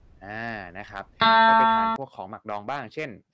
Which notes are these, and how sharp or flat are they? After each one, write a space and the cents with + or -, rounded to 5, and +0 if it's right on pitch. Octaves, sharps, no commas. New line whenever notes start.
A3 +35